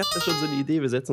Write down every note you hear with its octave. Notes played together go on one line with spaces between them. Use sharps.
D5
D#5
A#4
G#4